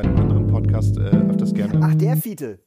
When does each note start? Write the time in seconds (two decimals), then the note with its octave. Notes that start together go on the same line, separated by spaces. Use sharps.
0.03 B1 F2
0.17 G1 G#2 D3 F3
1.12 E3 G3 A3
1.74 D#3